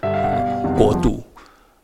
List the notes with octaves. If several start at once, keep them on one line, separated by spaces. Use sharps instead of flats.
G2 D3 G3 E5
F5
F#5
B2 G3 F5
E2 C3 D#3 G3
F3